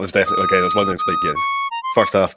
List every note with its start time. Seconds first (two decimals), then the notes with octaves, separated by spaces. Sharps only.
0.26 D#6
0.99 D#6
1.35 C#6
1.71 A#5
1.83 C6
1.96 C#6